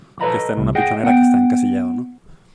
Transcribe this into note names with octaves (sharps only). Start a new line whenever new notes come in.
A4 B4 C#5 D#5 A#5 B5
C2
G#4 D#5 F#5 G5
B3 F#5 G5